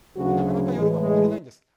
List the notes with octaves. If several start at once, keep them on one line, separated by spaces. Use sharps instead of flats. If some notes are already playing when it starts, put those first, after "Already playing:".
D2 C#3 F#3 F#4
A2 E3 G#3
G#3